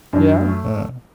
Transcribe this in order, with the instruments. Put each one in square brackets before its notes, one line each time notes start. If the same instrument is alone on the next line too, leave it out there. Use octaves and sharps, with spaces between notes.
[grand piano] F#2 [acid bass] D4
[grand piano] A3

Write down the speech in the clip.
yeah? Uh,